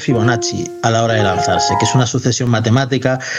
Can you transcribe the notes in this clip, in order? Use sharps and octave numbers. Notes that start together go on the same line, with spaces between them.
F4
F#4
G#4
F5
G#5
B5
A#5